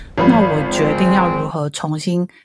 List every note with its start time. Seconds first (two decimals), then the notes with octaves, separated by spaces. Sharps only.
0.18 G#1 F3 B5
0.68 G#3 C4